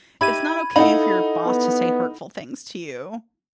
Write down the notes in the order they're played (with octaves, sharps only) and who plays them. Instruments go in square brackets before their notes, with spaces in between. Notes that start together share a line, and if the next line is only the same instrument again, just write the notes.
[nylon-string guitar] D#4 G4 E5 [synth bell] B5 G#6 D#7
[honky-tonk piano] D#4 [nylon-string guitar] E4 A4 F5 [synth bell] F#5 B5
[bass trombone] B3